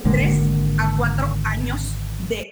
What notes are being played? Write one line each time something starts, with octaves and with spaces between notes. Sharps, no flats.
G#1 D3 G#3 A#3